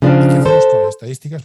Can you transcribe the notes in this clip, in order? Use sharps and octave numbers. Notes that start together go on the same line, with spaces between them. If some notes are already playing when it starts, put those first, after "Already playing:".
C#3 F3 D4
A4 C5